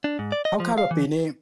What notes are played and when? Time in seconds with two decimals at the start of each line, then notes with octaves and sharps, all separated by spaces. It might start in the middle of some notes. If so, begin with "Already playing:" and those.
0.04 D4
0.19 G#2
0.32 D5
0.45 D#5
0.60 F3
0.78 F5
0.91 E3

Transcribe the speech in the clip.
เขาคาดว่าปีนี้